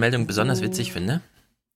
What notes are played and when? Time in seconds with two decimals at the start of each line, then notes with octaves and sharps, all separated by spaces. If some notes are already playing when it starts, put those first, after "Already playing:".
0.19 D#3
0.29 F#2
0.40 F#3